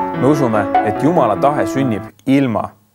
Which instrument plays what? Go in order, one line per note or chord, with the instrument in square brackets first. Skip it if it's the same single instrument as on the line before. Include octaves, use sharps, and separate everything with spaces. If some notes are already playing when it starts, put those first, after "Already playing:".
Already playing: [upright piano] F#2 C#4 [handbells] A5
[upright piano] E3
E4
C#4
[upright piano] E4 [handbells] F#5
[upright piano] B2
E3
E3
E4
A2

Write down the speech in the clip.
me usume, et Jumala tahe sünnib ilma,